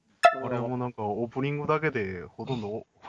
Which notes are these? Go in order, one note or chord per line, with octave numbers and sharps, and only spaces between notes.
E5 F5 E6 A6